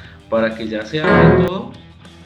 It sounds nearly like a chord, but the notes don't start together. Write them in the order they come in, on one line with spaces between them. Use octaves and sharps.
F#3 G#3 E2 F3 B2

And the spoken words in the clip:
para que ya se abra todo,